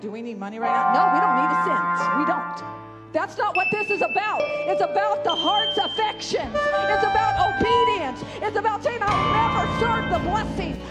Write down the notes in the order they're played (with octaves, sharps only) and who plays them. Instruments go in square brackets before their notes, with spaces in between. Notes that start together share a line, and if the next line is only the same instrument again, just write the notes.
[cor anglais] F3 [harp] D5 F#5 G5
[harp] D5 A5 F6
[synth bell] E7
D5
G7
[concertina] D5
G5
B5
[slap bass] A1 F2 [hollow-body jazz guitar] A2 C3 [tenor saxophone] C5 [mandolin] D5 C#6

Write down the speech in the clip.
Do we need money right now? No, we don't need a cent. We don't. That's not what this is about. It's about the heart's affections. It's about obedience. It's about saying, I'll never serve the blessing.